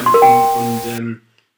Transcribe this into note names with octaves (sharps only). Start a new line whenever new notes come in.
C6
A#4
G5